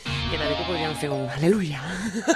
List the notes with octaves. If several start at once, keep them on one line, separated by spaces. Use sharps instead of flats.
E2 A#2 C#3 A#3
A#3 C#4 D#5
D5 F5